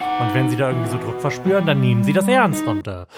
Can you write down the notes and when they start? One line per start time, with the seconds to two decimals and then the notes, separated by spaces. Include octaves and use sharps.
0.01 D#4 F#5
0.72 E3
0.84 B2
1.46 G3
2.53 D#4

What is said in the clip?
Und wenn Sie da irgendwie so Druck verspüren, dann nehmen Sie das ernst und äh,